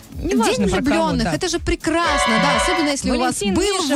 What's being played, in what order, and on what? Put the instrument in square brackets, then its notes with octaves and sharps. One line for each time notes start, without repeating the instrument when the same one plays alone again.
[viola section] C#5 D5 E5 [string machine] F#5 B5 C6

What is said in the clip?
не важно День влюбленных, это же прекрасно, да, особенно если у Валентин, вас был Миша,